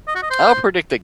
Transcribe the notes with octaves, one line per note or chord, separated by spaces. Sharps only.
D#5
F#4
D#5
C5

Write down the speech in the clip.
I'll predict that